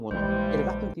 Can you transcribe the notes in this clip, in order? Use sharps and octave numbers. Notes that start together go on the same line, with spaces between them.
A#1 G2 E3 G3 G#3 C5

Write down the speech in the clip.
Monono. El gasto en que